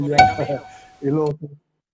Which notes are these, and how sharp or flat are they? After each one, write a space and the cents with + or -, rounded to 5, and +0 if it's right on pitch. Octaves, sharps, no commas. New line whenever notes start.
F#5 +30